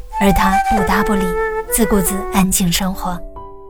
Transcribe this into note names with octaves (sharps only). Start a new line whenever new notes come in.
A5
G5
A5
G5
G5
A4
A4
B4
B4
A4
F#4